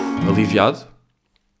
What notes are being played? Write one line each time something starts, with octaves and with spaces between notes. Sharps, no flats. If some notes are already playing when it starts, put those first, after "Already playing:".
Already playing: A#3 C#4
A#2 F3